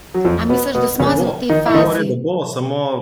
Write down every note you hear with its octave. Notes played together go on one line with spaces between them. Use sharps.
F#3
F2 F3
B2 B3
B2 B3
C#3 C#4
D#3 D#4
E4
D#3 D#4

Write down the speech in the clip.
A misliš, da smo zdaj v tej fazi? Gore, da bo, samo